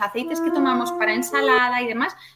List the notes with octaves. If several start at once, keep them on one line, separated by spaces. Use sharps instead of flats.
E4
F4
A4